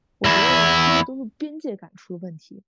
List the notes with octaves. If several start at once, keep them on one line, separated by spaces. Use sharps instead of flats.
E2 E4